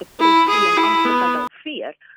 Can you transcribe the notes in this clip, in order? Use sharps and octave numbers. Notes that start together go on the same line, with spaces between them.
E4
G#4
E4
B3